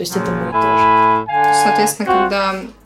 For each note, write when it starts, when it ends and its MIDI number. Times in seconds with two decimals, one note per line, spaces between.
0.10 0.49 46
0.10 0.49 49
0.10 0.49 53
0.10 0.49 54
0.52 1.20 45
0.52 1.20 64
0.52 1.20 80
0.52 1.20 83
1.28 1.88 50
1.28 1.88 77
1.28 1.88 80
2.06 2.26 60
2.06 2.26 65
2.06 2.26 66